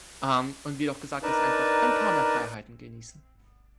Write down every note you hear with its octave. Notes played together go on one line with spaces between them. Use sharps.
D4 D#4 A#4 B4 D5 A5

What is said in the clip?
ähm, und wie du auch gesagt hast, einfach ein paar mehr Freiheiten genießen.